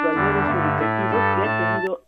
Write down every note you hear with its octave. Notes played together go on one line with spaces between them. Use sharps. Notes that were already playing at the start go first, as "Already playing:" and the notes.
Already playing: D4
E2 D3 G3
G2 D3 A3
A2 A3 E4
G2 G3 A4
A2 A3 A5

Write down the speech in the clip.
valores educativos que ha tenido